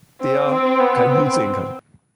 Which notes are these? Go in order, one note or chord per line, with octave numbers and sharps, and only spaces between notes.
C4
C4
B3
C4